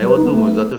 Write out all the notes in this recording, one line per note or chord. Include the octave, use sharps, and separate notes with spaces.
G3
B4
D#4
B3
A3